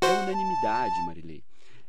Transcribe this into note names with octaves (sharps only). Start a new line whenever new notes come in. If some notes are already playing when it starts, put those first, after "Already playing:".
F#4 C5 F#5
A5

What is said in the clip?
é unanimidade, Marilei.